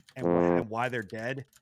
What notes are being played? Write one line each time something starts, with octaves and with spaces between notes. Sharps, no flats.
F2